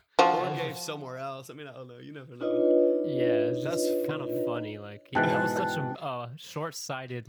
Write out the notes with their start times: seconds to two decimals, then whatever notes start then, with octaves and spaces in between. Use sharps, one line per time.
0.19 F3 F#4
2.41 D4 D#4 F4 B4 C#5 D#5
5.15 G#2 B2 E3 G5 A5 F#6